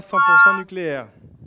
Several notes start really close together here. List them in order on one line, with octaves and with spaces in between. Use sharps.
C#6 F6 A5